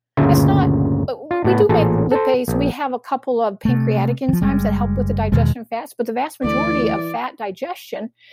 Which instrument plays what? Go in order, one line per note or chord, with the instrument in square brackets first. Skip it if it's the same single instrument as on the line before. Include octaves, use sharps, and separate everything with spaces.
[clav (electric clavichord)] G1 D2 A#2 C#3 F4 E5
F4
A2 B3
A1 A#2 G#4 A4 A5
A4 C5
A#1
[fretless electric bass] C3 A3
E3 F3
F#1 G3 G#3
E2 B2 D#3 G#3
[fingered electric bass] D2 A3 [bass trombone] E3 [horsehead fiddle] D5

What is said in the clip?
It's not, uh, we do make lipase. We have a couple of pancreatic enzymes that help with the digestion of fats, but the vast majority of fat digestion